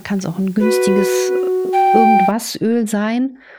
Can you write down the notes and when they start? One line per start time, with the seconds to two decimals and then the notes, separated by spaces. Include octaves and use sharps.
0.60 F#4 B4
1.73 G5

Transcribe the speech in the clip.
kann es auch ein günstiges äh, irgendwas Öl sein,